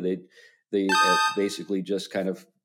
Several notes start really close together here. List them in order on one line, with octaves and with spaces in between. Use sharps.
A5 G6 D#6